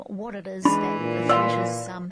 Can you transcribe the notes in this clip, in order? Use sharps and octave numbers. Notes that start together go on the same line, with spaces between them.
E3 G#3 D4 B5
A#2
D5 F5 C6 E6